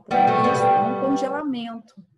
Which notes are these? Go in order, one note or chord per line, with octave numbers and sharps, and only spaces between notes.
G3 B3
F#3 A3
G3 B3